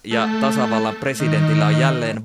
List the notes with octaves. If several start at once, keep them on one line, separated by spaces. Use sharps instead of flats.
A3
D#3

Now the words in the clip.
ja tasavallan presidentillä on jälleen